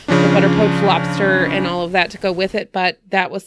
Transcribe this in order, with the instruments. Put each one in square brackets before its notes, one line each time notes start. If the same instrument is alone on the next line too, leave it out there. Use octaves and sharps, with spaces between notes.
[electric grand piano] C#3 F3 C#4 D4